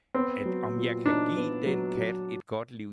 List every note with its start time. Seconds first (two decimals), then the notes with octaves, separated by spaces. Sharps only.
0.14 B3 C4
0.45 F#3
0.76 A#2
1.06 D4 D#4
1.37 B3
1.66 F#3
1.97 F#3